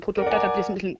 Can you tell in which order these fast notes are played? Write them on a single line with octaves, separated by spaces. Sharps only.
A#4 F#5 D5 G#5 A#5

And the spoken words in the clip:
produkter, der bliver simpelthen